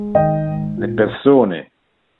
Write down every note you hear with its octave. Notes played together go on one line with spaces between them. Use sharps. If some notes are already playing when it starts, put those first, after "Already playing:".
Already playing: G#3
D#3 D#5 G5
G#2
A#2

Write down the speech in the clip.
le persone